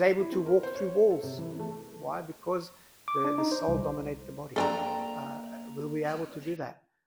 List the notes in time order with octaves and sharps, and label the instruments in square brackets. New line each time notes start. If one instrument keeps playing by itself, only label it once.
[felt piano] E4
C4
A#4
C5
C#5
A4
C3
E3
A3
[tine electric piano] D6
D4
D#4
C5
C2
[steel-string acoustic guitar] A#3 G#5 A#5 [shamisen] C4 D4 A4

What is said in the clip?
able to walk through walls. Why? Because the, the soul dominate the body. Uh, we'll be able to do that.